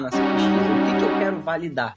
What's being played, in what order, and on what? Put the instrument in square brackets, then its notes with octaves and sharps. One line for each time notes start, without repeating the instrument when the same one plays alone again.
[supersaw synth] G3 C#4 D#4 F#4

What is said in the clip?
nessa pesquisa? O que que eu quero validar?